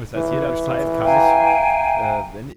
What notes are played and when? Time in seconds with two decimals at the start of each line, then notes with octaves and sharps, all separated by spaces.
0.16 E3
1.03 E5 F5 G5 G#5 A#5